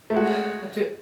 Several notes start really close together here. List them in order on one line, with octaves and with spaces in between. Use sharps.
A3 G#3 F#4